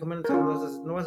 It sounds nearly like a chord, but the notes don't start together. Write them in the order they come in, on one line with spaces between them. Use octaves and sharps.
A#4 C#4 F4